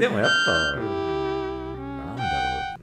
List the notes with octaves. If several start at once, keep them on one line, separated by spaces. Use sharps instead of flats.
F6 G6
E4 G4
C#4
F#5 G5